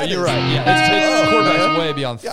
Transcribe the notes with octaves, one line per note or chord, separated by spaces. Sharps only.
C3 F4
D#4 F#5 G6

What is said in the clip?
You're right. Yeah, it's, it's quarterback's man. way beyond Yeah.